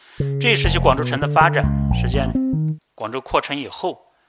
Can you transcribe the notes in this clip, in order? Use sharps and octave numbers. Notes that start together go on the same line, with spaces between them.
C#3
F1
B2
D3
D3
C#2
A#1
A1
C4
D#3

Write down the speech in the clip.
这一时期广州城的发展，实际上广州扩城以后，